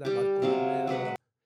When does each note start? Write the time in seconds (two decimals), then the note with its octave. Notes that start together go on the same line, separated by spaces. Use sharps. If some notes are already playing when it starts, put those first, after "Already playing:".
0.05 G3 G4
0.42 C3 F#3 F5
0.87 F#3 G#3 B4 F#5